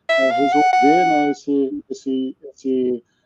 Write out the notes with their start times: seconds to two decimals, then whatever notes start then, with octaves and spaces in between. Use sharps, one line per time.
0.09 E5
0.31 F5
0.52 F#5
0.73 F#5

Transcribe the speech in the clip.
é, resolver né, esse, esse, esse